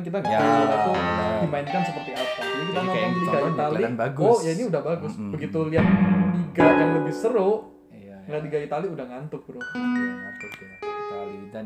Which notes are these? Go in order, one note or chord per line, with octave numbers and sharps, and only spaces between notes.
G#5
D3
D#5
F2
D5 F5 G5 A5
G4 D#5
G4 A#5 G6
F#4 C#6
G2 F3 F#3 G#3
D4 F#4 B4 C5 G#5
F#6
B3
A#6
D7
G#4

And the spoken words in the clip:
kita nggak Ya, tahu bola itu benar. dimainkan seperti apa. Jadi kita Jadi nonton Liga ya bagus. oh ya ini udah bagus. Mm-mm. Begitu lihat liga yang lebih seru, Iya, ngeliat Liga Italia udah ngantuk bro. iya ngatuk ya Italia dan